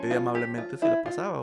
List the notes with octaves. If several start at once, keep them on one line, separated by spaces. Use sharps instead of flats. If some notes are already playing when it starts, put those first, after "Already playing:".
Already playing: F3 C#4
F4
G4
F4
E4
F4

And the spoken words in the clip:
pedía amablemente si la pasaba